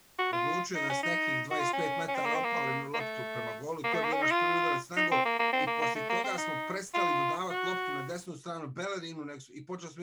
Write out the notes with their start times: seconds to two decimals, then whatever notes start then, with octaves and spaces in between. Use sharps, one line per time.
0.19 F#4
0.33 F4
0.75 D#4
0.89 C#4
1.03 D#4
1.51 F#4
1.59 F4
1.73 C#4
2.08 C#4
2.16 C4
2.25 A#3
2.34 C4
2.44 A#3
2.94 A#3
3.00 A3
3.84 A#3
3.94 A3
4.03 A#3
4.13 C#4
4.22 D#4
4.31 F4
4.97 D#4
5.11 C4
5.25 A#3
5.39 A#3
5.53 C4
5.67 A#3
5.82 A#3
5.95 A3
6.09 A#3
6.24 C4
6.38 D#4
6.94 F4
7.50 F#4